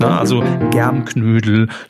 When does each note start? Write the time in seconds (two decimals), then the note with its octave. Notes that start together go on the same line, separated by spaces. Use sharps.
0.01 F3 A#3
0.21 D#3 G3
0.41 C3 F3
0.61 A#2 D#3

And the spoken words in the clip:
Ne? Also Germknödel,